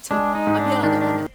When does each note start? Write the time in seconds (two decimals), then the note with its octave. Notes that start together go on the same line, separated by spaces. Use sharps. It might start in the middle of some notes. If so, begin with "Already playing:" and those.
0.11 G#3 D4
0.35 D#4
0.47 G#2
0.59 D4
0.83 D#3 D4
1.01 D4